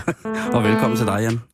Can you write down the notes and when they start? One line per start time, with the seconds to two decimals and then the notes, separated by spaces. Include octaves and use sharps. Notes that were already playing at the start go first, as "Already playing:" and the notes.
0.25 A3
0.45 B3
0.65 A3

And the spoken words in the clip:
og velkommen til dig, Jan.